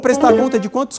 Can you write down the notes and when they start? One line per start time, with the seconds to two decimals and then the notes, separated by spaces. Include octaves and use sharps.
0.12 C#4
0.21 D#4
0.29 A3
0.38 C4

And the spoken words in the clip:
prestar conta de quantos